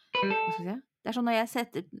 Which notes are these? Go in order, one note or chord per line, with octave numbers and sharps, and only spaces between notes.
B4
G3
A4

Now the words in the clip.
Hva skal jeg si Det er sånn når jeg setter